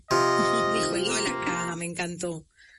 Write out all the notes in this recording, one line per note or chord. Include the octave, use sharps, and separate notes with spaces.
C3 F3 D#5
A#3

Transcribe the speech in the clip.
Mi cuento de la caja, me encantó.